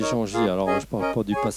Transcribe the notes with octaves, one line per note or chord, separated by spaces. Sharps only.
D#4 A#4 C#5
A#3 F4 G#4 F5
C#4 G#4 D#5 G#5
C#4 A#4 D#5
G#4 C#5 G#5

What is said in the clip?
gens, alors je ne parle pas du pass